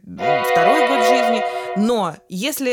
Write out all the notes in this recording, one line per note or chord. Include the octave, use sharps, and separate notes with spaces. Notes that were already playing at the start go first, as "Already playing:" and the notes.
F#4 B4 D#5 F5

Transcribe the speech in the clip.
второй год жизни. Но если